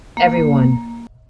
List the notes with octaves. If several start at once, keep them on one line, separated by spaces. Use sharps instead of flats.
A#3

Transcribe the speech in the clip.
everyone,